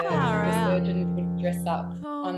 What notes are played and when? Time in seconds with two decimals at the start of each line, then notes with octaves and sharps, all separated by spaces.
0.09 F2 C#3 F3 A#4
0.21 F4
0.33 C#4
0.43 F4
0.55 F4